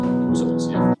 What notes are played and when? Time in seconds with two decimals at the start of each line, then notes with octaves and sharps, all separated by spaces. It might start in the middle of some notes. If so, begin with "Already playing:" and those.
Already playing: E2 B2 F#3 B3
0.28 E2
0.74 B2 F#3 B3